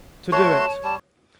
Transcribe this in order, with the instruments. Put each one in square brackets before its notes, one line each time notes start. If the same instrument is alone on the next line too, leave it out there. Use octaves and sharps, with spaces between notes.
[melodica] A3 F#4 C6 [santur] C#5 [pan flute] A5
[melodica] G3 [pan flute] A5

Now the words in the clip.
to do it.